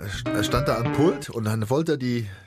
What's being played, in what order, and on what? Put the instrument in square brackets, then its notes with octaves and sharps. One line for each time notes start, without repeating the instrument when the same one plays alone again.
[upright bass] B2
[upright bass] C3 [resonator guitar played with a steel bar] D#4
[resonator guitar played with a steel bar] G3
[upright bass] B2
[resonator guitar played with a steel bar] A#3
[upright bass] D3
[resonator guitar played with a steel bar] G#4